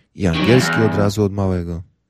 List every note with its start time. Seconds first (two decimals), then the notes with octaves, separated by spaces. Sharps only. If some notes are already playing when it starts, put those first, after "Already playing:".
0.35 D#3
0.41 F#3
0.47 E3
0.53 G2
0.60 E2